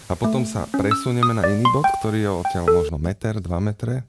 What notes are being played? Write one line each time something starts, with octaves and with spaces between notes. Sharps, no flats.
A3
C#4
E6
D#6
D5
C6
G5
G5
A4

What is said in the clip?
A potom sa presunieme na iný bod, ktorý je odtiaľ možno meter, dva metre.